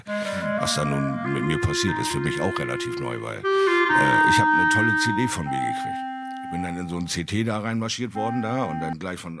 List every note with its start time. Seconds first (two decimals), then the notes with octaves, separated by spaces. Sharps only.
0.08 G#3
0.25 G3
0.41 G#3
0.58 A#3
0.76 A#3
0.92 G#3
1.09 A#3
1.25 F4
1.43 F4
1.65 F4
1.87 D#4
2.10 F4
3.44 G4
3.67 F4
3.85 F4
3.89 D#4
4.11 D#4
5.46 C4
8.15 C4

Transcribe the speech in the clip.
Mhm. Was da nun mit mir passiert, ist für mich auch relativ neu, weil äh, ich habe eine tolle CD von mir gekriegt Ich bin dann in so ein CT da reinmarschiert worden da und dann gleich von